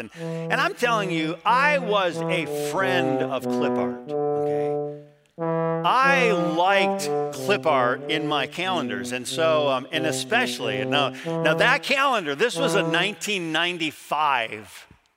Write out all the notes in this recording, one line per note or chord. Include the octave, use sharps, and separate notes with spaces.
E3
E3
F3
E3
D3
C3
B2
D3
E3
F3
G3
D3
C3
C3
D3
B2
C3
C3
B2
C3
E3
E3